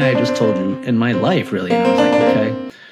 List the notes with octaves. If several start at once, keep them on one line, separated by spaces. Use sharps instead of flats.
C4
D4
C4
C4
C4
A#3
C4
D4
D4
A#3
C4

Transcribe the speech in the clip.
I had just told you in my life, really. And I was like, okay,